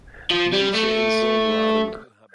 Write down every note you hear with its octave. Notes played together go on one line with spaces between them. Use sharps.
F3
G3
A3